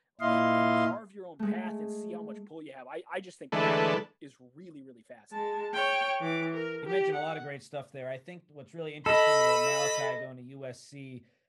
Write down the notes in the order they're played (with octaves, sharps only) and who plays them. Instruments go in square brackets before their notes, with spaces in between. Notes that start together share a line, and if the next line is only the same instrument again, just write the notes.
[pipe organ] A#2 E4 D#5 F5 C6
[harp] G#3 A3
[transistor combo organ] D3 E3 G#3 A3 A4 B4
[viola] G#3 A5
C#5 G5
E3 D6
A#4
G4
F#5
[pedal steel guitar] A4 [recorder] D#5 [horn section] B5